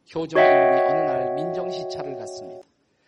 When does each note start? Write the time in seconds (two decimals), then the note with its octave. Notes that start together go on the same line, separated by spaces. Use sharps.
0.35 F#4 C#5 D#5 E5 F#5 G5